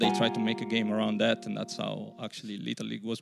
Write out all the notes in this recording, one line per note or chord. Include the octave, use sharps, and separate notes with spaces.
G3 A#3 F4 F#5 G#5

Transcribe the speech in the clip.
they tried to make a game around that, and that's how actually Little League was